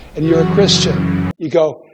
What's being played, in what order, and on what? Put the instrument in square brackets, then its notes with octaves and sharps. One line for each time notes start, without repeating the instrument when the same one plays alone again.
[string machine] F#2 C#3 E3 F#4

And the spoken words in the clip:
and you're a Christian, you go,